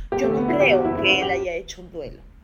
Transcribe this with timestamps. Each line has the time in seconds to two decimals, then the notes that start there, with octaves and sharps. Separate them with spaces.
0.12 E2 G4
0.24 A3
0.30 D3
0.37 B3
0.48 F#3 E4
0.60 G4
0.67 E2
0.73 F#4
0.84 F#1 E4
0.97 E4
1.03 F#2
1.09 F#4
1.21 F#2 G4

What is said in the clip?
Yo no creo que él haya hecho un duelo.